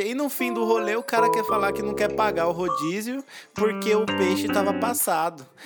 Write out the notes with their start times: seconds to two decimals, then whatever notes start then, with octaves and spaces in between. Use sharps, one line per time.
0.40 F4
0.77 C#5
1.17 E3 A4 B5
1.49 C#2 D6
2.67 C5 C#6 D6
3.58 G3
4.08 G2 G3 C5 A#5
4.49 F#3 C4 C#4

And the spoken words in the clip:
E no fim do rolê, o cara quer falar que não quer pagar o rodízio porque o peixe tava passado.